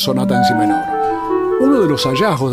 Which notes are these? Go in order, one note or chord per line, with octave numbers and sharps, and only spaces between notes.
G3
F#5
D#4
G5
A4
E4
F#4
A4
B4
C6